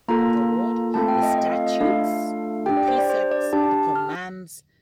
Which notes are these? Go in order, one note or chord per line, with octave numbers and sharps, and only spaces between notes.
A#3 F4 A4 A#5
A3 C4 F4 A4 A5
G5
D#5
D#5
F5
D#5
A3 D4 F4 A4 F5
D4 G4 G5
D5
C5
D5
C5
D5
D4 G4 A5
A5
F6